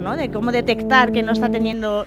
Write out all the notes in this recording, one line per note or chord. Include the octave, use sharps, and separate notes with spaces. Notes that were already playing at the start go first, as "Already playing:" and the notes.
Already playing: E2 C#3 F#3
A2 E3 A3